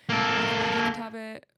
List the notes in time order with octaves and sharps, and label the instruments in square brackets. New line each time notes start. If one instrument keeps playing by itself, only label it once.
[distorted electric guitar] A#3 A4